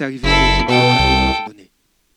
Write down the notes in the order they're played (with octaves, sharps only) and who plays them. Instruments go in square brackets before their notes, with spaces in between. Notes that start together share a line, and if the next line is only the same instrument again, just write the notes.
[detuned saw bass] F#1 [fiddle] E4 A4
[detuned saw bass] B2 [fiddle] A4 G5
[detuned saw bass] C2